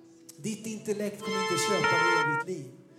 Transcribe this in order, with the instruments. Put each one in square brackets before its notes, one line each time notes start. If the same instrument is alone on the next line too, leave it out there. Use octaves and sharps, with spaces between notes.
[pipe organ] A4 C6
[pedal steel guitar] A#4